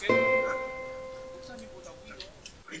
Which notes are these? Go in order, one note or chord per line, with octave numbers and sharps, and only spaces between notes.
C4 C5